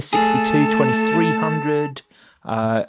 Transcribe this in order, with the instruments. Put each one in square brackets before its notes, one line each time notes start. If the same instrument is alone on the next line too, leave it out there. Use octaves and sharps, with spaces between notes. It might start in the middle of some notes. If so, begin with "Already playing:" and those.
[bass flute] A3 [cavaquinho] G#4 [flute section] A4 A5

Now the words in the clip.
62, 2300. Uh,